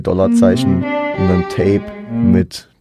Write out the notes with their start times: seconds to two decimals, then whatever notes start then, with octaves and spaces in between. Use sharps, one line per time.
0.21 A#3
0.54 C3
0.83 D4
1.17 G4
1.61 G#3
2.09 A#2